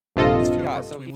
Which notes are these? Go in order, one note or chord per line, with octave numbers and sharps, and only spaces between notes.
A#1 G2 C3 F4 A4 D#5